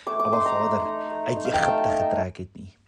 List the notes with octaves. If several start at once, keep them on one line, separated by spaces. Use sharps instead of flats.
A3 D6
D6
D#4 C6
A#5
A3
D#4
A3
D#4
F5
G5
A3 A5
D#4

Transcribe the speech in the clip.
Abba Vader uit Egipte getrek het nie.